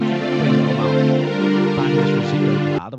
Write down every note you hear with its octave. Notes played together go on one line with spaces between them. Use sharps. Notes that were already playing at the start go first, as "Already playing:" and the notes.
Already playing: D3 A3 C4 F4
D5
C5
D3 G3 D4 F4 A#4
A#4